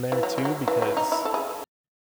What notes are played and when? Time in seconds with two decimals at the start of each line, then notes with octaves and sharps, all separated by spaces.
0.12 E3
0.23 F#3
0.38 G#3
0.45 F#3
0.68 E3
0.82 F#3
0.97 D#4
1.12 E4
1.25 A4
1.34 G#4